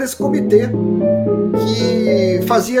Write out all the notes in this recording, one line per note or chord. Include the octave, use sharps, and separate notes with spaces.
B2 G#3
A2
F3 G#3
A2 D5
F3 G#3 G#4
A2 A4
F#3 A3 B4
A2 C#5
F#3 A3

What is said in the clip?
desse comitê que fazia